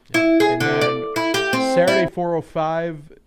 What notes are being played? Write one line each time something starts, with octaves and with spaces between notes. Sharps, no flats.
E4
G#4
D3
D5
E4
G4
C4
E4